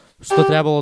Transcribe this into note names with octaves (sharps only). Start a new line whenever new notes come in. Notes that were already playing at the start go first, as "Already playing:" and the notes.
G4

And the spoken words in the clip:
što trebalo